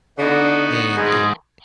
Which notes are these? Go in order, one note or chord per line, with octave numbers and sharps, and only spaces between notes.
D3 B3 D#4 F#4
G#2 G#3 G#4